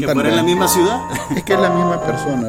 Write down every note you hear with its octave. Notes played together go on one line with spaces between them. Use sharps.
B3 A5 B5 D#7
F2 D4 A#5 C6 D#6 A#6
C3 F#3 G#3 F4 D#5 F#5 C#6
D#3 G5